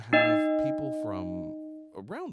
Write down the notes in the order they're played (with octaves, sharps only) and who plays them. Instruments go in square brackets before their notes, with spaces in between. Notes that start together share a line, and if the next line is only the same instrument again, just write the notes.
[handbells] D#4 D#5